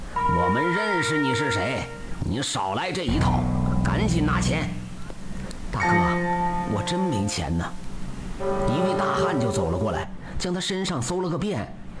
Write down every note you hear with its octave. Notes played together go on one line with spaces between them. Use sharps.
A#4 B5
E1 B1
F3 A5 A#6 C#7
A2 C#3 G3 G4 C#5 B5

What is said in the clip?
我们认识你是谁，你少来这一套，赶紧拿钱。大哥，我真没钱呢。一位大汉就走了过来，将他身上搜了个遍，